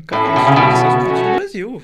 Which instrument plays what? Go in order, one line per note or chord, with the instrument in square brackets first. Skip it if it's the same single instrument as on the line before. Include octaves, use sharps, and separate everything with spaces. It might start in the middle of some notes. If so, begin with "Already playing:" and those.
[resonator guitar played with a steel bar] A2 [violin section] C#4 E4 A4 E5
[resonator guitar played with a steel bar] B2
C#3
B2
[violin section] A3 C#4 F#4